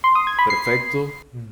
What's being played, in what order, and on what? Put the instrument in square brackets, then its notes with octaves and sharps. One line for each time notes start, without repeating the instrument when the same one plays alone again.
[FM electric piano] C6
D#6
G#6
B5
C7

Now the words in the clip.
perfecto.